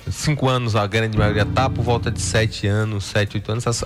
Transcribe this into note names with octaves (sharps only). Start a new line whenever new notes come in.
A1 F2 D3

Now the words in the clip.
5 anos, a grande maioria tá por volta de 7 anos, 7, 8 anos.